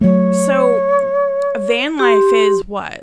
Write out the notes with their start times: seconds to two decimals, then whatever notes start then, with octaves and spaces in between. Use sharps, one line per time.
0.01 F#3 A3 C#5
1.99 G4 C6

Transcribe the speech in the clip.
so van life is what?